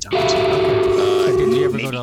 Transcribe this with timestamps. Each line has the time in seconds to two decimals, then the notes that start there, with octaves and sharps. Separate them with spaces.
0.13 F#4 G4 A4 E5 F5